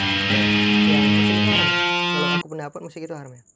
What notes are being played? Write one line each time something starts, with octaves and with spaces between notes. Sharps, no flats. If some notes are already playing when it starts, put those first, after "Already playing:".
Already playing: G2
G#2
F3